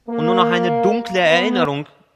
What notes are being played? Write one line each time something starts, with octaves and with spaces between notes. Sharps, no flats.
A#3
B3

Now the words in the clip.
und nur noch eine dunkle Erinnerung